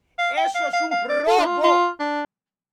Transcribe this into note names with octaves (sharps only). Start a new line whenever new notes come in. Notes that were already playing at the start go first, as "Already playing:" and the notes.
F5
G5
F5
F5
F5
D5
A4
D4
F4
F4
D4